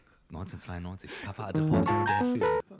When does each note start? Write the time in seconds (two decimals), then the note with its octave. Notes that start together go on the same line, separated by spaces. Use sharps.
1.55 D#3
1.71 E2 G2 F3 A3 C#4
1.86 G#2 F4 A5 C#6
2.06 G#5 A#5 G6
2.21 B3
2.41 A4 B4 A#5